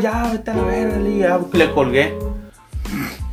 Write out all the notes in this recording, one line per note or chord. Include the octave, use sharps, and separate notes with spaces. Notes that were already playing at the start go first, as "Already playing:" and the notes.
A3 C#4 F#4 A4 A#4
F2 G#3 C#5